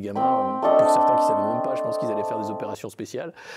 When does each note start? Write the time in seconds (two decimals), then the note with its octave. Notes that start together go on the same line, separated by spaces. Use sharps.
0.15 C4 G5 B5
0.62 A3 D4 A4 D#5